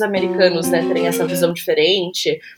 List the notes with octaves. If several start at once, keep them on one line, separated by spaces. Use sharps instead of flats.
F#3 F4
C4 F4
F#4
A4
A#4
C#5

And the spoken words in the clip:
americanos né, terem essa visão diferente